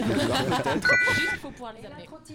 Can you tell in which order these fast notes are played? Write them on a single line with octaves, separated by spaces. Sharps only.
F#6 B6 D7